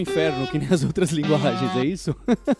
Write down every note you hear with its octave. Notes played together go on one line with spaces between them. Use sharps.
G4
F#4
G3
F#3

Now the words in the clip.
inferno que nem as outras linguagens, é isso?